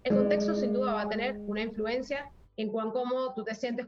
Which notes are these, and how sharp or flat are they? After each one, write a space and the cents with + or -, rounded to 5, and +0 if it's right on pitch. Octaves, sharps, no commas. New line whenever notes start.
G#3 +0 D5 +30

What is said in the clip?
El contexto sin duda va a tener una influencia en cuán cómo tú te sientes